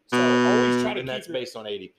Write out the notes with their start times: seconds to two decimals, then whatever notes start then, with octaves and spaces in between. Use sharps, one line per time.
0.12 B2